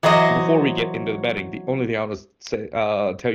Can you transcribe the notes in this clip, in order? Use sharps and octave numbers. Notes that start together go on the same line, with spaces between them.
E3 F#3 C5 D#5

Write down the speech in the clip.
before we get into the betting, the only thing I want to say, uh, tell